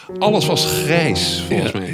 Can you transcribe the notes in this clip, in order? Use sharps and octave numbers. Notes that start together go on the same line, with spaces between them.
F#3
D#3
D#3
F#3
F#3
D#3
F2